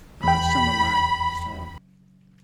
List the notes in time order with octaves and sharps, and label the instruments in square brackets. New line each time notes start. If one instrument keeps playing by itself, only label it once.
[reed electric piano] E2 G5 [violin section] B5